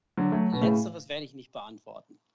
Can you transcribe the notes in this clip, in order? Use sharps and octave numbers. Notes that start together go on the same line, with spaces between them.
D3 F#3
F#3 A3
B2
A2 C#3